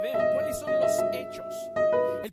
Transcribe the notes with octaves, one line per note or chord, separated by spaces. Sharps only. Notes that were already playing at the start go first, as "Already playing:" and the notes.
Already playing: D#5
E5
D#5
D#5
E5
E5
D#5
B4